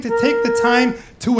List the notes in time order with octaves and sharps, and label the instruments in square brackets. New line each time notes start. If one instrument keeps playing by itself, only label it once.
[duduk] A#4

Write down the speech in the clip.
to take the time to